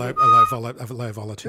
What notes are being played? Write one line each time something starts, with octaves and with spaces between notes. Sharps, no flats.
D#6